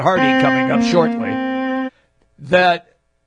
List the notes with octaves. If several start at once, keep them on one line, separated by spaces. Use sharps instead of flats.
C4
A#3
C4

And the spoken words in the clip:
Hardy coming up shortly, that